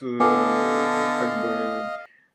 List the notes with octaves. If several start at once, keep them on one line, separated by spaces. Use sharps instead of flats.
D3 B3 A4 D#5 F5 G#5 D6